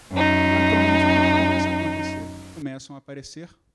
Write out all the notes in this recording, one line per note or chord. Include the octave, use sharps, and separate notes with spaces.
F#2 D#4